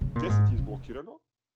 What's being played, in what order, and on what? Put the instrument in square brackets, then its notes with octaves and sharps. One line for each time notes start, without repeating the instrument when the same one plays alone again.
[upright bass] C#3
A#2
G#2
D#3
C#3